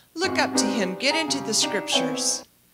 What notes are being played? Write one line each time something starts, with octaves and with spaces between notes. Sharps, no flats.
G#2 C3 F#4
G#3 B3 C4 D4 D#4 G4
G#4 A#5
C#3 G3
D4 D#4 G5
B3 C4 E4 C#5 G5 G#5